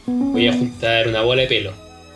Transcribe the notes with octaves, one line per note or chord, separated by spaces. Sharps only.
B3
C#4
B3